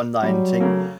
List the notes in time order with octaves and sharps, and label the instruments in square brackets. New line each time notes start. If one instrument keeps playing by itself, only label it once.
[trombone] F#3 [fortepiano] G3
[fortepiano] C#3 A3 A#3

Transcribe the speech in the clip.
online ting,